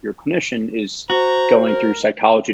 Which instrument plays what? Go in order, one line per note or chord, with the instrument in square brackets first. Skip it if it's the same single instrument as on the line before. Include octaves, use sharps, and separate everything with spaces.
[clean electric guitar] F#4 [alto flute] C5 [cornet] A#5
[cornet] A#4